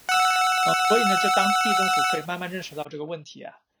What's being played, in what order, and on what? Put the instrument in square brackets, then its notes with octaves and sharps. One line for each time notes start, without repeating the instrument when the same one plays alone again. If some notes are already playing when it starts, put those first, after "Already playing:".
[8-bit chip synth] F#5 E6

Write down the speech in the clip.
呃，所以呢，就当地政府可以慢慢认识到这个问题啊，